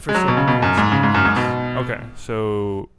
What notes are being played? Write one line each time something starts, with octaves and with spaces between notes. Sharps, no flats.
G#3
F#3
B2
C#3
B2
F#2
G#2
C#3
G#2
F#2
G#2
B2